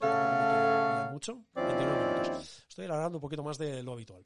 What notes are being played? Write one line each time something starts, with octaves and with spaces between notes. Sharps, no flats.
C#3 A3 A4 C#5 F5 F#5
D#2 F3 C4 C#4 E4 D5